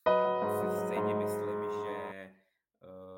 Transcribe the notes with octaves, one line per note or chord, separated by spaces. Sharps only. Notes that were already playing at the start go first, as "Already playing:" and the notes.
F#3 B4 D#5
F#3
G#2
F#3
F#3
G#2